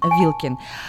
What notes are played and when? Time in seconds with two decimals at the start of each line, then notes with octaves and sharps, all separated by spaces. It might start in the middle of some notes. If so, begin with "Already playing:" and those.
0.02 C#6
0.11 G#5
0.20 A5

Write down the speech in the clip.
Вилкин.